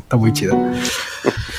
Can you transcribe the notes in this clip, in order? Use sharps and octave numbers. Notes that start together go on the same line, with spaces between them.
D3
F#3 B3 F#4